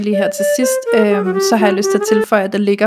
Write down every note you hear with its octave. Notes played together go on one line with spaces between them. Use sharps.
D5
D5
C5
A#4
G#4
F#4
G4
F#4
G4
G#4
A4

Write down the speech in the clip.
lige her til sidst, øh, så har jeg lyst til at tilføje, at der ligger